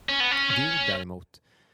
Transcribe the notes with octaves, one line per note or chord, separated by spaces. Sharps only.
C#4
B3
C#4
C#4